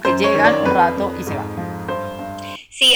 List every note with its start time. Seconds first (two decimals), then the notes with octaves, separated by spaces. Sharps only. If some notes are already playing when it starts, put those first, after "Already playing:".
0.05 F#2 C5
0.24 C#5
0.35 D#3
0.45 D5
0.65 F2 B4
0.96 F2
1.27 G#2
1.57 F3
1.88 G2 C5
2.19 G2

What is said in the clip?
que llegan un rato y se van? Sí,